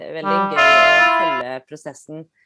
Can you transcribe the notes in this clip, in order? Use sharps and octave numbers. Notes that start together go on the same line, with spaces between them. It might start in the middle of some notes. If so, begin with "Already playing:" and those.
G3
F4 E5
E4